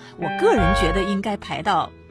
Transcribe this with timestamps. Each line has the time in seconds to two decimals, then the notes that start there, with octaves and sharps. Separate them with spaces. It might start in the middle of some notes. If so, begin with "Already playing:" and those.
0.22 G3 G5
0.58 G1 D2 A#4 C#5 F5